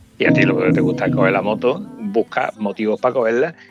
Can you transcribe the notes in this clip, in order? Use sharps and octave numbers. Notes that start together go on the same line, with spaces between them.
C#3 E3 B3 D#4
C#3 E3 B3 D#4
C#3 E3 B3 D#4